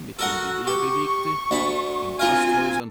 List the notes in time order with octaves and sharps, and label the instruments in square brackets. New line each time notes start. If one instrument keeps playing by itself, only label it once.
[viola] F#4 [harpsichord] A4 A#4 F#5
[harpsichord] G4 [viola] C#6
[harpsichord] D2 A5 B5
[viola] C4 G#5 [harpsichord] F4 A#4 F5